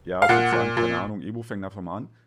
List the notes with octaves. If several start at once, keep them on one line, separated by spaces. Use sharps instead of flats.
F5
A#2 F#5
A#2
A#2